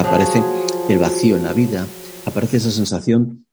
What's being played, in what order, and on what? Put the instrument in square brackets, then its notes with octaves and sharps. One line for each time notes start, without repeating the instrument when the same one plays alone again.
[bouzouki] F3 F#3 G#4